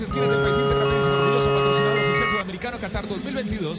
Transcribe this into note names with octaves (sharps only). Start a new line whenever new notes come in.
C#3 D#6
F6
D#6
D#6
C#6
D#6
C#6
D#6
D#6
A#6
C7
A#6 C#7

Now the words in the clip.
y esquinas del país Inter, rapidísimo, orgulloso patrocinador oficial sudamericano Qatar 2022.